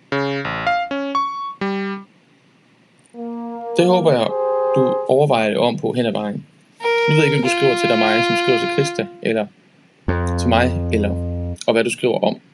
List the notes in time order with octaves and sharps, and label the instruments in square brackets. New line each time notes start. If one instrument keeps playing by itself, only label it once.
[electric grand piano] C#3
A1
F5
C#4
C#6
G3
[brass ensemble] A#3
G4 G#4 C5
[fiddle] A#4
F4
[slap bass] F2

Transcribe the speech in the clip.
Det håber jeg, du overvejer det om på hen ad vejen. Nu ved jeg ikke, om du skriver til dig mig, som skriver til Krista, eller til mig, eller og hvad du skriver om.